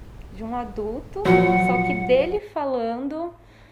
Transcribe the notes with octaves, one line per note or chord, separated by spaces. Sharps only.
A#2 F3 F#3 F4 F#4 C#5 F#5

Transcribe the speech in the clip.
de um adulto, só que dele falando